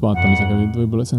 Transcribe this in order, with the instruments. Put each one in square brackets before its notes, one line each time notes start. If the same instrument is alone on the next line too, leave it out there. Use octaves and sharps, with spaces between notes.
[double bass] F2 [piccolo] F#5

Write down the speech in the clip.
vaatamisega, vaid võib-olla see